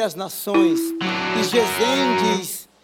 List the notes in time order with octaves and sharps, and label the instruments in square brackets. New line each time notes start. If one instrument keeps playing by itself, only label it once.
[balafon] E4
[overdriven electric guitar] F#3 D4
F#3 A#4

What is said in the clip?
as nações, e Gesem diz